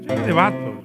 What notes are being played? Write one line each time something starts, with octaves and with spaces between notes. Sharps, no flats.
C3
A#2
A2
C4
C3